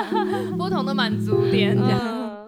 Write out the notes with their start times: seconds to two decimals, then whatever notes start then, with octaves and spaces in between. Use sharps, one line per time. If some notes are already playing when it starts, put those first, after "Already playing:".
0.12 G#3 E4 F#4
0.32 A2
0.52 F3
0.73 G#3
0.93 G#3
1.12 A2
1.32 B2 F4 G4
1.52 G3
1.72 B2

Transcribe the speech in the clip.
不同的满足点 这样。